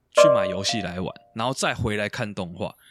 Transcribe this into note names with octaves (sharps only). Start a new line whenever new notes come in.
B4 D5 D#5 C6 D6
F5